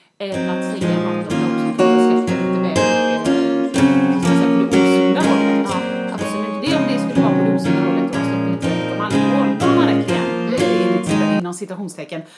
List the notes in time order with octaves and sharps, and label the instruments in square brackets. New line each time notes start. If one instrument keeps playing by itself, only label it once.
[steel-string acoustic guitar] F#3 C4 D#4
A#2 F3 G#3 D#4
D#3 A#3 C#4 F4
A#3 D#4 F#4 C#5
C3 D#3 F#3
A#3 D#4 G#4 C5
A#3 C#4 F4
C#3 F#3 C4
F3 A#3 C#4
F#3 C#4 F#4 A#4
D#3 G#3 C#4 F4 A#4
A#2 F#3 C4
G#3 D#4 A#4 C#5
C#3 F3 G#3 D#4
C3 D#3 F#3 C#4
D#3 F#3 A#3 C#4 F4
A#2 F3 G#3 C#4
A#2 F3 C4 D#4 A#4
C#3 G#3 C4 D#4 G#4
A#2 G#3 C#4 F4
F3 A#3 F4 C5
F#3 A#3 F4
D#3 G#3 D#4